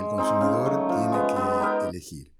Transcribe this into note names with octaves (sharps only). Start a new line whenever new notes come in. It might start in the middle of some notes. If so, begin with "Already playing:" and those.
Already playing: G#3
C4 D#4 G#4
C#3
F#3 A3
F3
G#3 B3
B3
D#4 G4 A#4